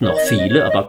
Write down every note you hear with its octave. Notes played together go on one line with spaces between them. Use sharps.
D#3 C#5
D#5
C4 C#5
C3 D#5
C#5
F#3
D#5